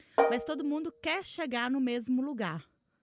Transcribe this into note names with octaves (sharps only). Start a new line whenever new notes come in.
A#4 D#5 G5